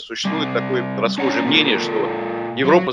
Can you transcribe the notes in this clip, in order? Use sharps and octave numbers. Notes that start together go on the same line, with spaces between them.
G3 C4
C#4 D4 C#5 F#5 A5 A#5
A#2 A#3 F4 A4
F#3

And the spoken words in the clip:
существует такое расхожее мнение, что Европа